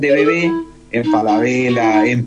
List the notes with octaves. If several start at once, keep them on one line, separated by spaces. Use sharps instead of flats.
C#5
G#4
A4
E4
D#4
D#4
F#4
E4
D#4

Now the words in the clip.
de bebé en Falabella, en